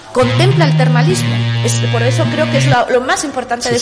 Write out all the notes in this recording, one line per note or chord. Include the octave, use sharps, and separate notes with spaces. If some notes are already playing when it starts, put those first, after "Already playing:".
A#2
C3
D#3
A#2
A#2
C3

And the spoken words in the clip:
contempla el termalismo. Es, por eso creo que es lo, lo más importante Sí, de sí.